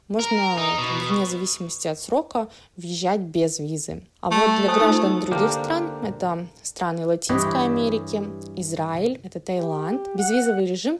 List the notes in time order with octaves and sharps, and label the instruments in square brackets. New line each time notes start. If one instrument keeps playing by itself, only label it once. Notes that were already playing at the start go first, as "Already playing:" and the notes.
[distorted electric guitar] A#4
D#4
B2
[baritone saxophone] A3
[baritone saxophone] A3 [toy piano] C5 G#5 D#6
[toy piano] D#4 F4
[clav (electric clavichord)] D3 A#3 D4 G4 A#4 C5
G2 E3 G4 B4 C#5 D#5
[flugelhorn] G4
F#5